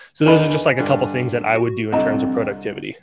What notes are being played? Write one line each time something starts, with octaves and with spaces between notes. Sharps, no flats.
E2 D3 D#3 B4 D#5 G#5 B5
G2 D3
F#4
C2 D3 C4 D#5 A#5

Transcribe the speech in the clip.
So those are just like a couple things that I would do in terms of productivity.